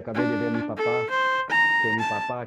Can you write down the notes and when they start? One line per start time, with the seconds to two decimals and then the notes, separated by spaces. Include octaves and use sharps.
0.14 D4
0.77 A4
1.10 C5
1.50 A#5
2.00 A5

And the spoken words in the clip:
acabei de ver meu papá, que meu papá,